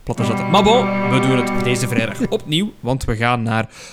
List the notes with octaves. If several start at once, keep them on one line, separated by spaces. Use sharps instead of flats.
B2 G3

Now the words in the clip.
platte zatten. Maar bon, we doen het deze vrijdag opnieuw, want we gaan naar